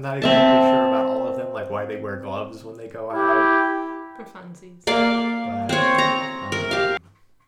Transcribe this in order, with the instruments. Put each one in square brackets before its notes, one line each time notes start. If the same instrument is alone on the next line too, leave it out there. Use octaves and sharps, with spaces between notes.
[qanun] C4 E5 A5
[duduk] E4 [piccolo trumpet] G4
[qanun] A#3 D5 F5
C4 C#5
A#5
A#4
G4 F5